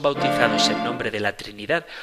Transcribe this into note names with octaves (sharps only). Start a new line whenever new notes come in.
C#3 F3 A3 D4 F5
F5